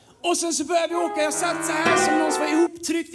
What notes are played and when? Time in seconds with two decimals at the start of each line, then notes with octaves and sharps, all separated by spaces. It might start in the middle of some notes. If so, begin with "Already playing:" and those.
0.90 E4 G#4
1.31 G2 D#3 E4
1.85 F#4 G4 C5
2.24 B3 A4 A#4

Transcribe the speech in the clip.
Och sen så började vi åka, jag satt så här som någon som var ihoptryckt